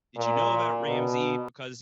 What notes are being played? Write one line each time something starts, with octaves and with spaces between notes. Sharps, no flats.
A#2
B2